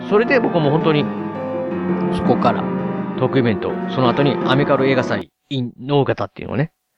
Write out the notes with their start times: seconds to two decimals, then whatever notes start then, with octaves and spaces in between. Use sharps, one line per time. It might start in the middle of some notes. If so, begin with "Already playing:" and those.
Already playing: B2 F3
0.09 A#3
0.27 D3
0.45 G3
0.63 D3
0.81 G#3
0.99 G#2
1.17 E3
1.35 C4
1.53 E3 F3
1.71 F#2
1.88 D3 F3
2.07 F#2
2.25 D#3 G3
2.43 F2
2.61 C3
2.79 G#3
2.97 D4
3.15 F3
3.33 A#3
3.51 F#4
3.69 F#3 A#3
3.87 A#2
4.05 F3 G3
4.23 A#2
4.41 E3 F#3
4.59 G#2
4.77 D#3
4.95 B3